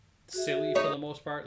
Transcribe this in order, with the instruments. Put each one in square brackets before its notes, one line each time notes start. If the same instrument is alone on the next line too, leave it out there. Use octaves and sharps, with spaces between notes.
[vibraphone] F#4 G#4 E5
[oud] D#4 C#5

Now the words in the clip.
silly for the most part.